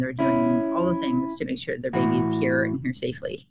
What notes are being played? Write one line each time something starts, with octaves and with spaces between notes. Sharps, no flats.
C#4 E4
A2 E3 F#4